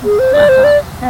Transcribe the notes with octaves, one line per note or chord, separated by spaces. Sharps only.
G#4
C5
D5
C5
D5